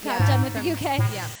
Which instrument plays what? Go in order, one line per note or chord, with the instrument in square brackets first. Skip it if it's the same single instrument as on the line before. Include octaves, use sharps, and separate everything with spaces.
[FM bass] G#2
A2